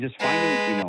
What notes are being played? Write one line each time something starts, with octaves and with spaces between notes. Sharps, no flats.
G#3 B4